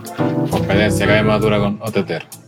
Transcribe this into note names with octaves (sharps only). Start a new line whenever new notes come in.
C3 D#3 B3 D4 E4
E2 A2 E3 F3
C2 G2 E3 F#3
G#1 B2 D3 D#3 A4 E6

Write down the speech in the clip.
Competencia cada vez más dura con